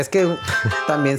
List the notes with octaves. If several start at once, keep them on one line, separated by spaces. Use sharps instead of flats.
A4
A3 C6 G6
G4 G#4 C5 E5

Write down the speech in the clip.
es que también